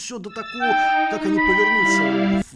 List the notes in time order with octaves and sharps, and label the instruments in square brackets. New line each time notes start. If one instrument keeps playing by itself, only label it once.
[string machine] E6 A6
[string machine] D#4 [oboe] G5
[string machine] G5 [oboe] B5
[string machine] G3 E4 F5